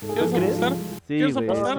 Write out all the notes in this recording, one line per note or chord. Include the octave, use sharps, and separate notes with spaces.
G#2 A4
G#4
F3 G#3 A4
G#2 F4
F3 G#3
C2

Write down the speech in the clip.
¿Quieres apostar? Sí, ¿Quieres apostar?